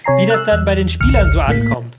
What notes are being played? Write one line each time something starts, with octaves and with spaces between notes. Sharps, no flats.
C3 C#5 G#5 A#5 C7
E6 F#6
E2
A1 D2 F6 C#7
A2 A#3 B6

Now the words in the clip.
wie das dann bei den Spielern so ankommt.